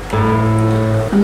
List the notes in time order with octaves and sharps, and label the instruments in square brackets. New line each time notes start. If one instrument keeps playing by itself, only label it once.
[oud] A2